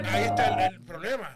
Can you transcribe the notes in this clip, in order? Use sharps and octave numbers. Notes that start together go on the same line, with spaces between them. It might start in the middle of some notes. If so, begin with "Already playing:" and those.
Already playing: G#2
F5
F#5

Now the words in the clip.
Pero Ahí está el, el problema.